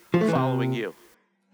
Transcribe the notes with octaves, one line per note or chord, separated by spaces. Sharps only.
F3
A3
E3
C3